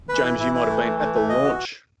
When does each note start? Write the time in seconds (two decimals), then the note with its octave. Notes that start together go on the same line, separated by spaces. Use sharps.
0.09 E3 B4
0.24 E4
0.39 E4
0.54 E4
0.69 A3
0.84 A3
0.99 A3
1.14 A3
1.29 D#5
1.43 F#4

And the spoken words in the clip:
James, you might have been at the launch